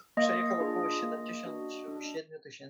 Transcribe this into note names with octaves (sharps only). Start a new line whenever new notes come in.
A#3 D#5
D4 F4 G#4
A#3
D4 F#4
D4